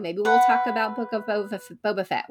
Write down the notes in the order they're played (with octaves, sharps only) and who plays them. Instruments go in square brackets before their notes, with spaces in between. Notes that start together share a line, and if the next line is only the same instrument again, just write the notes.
[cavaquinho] B4 F#5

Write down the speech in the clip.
Maybe we'll talk about Book of Boba, Fett.